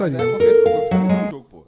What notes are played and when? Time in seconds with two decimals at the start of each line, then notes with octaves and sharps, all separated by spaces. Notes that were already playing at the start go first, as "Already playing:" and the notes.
0.19 A4
0.40 A#4
0.66 F5
0.91 F#3
1.09 G#3